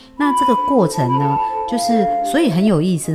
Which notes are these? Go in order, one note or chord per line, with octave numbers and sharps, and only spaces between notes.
F4 B5
C5
D4
A4 C5
F4 A5
B5
A4 C5
A5
E4
A4 C5
E4 F5
A4 C5
D4
G4 C5
E4 E5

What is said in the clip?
那这个过程呢，就是所以很有意思。